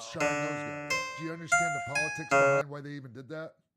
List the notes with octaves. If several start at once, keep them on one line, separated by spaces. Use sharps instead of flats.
D3
C5
F5
G#5
C#3